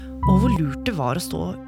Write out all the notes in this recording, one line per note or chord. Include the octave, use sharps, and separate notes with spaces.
C#2 C#3 F#3 B5